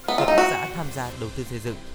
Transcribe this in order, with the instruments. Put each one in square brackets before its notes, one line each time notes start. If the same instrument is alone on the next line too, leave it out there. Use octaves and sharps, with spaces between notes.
[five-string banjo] B3
F4
D#4
F#4